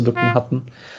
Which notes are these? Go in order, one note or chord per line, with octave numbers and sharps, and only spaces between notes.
F4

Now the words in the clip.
Lücken hatten.